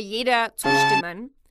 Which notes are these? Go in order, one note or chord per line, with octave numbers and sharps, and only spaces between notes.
C#3 A5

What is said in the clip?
jeder zustimmen,